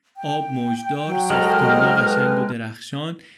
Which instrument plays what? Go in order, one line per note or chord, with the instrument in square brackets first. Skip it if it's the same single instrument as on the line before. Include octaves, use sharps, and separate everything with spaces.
[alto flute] G5
[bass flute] F#3
[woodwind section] C2 D#5 F6 [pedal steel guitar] G#3 A4 A#5
[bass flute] B4